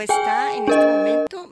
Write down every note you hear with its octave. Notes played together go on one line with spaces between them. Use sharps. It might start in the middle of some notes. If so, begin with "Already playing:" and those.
G#4 G5 G#5
D4 A#4 D#5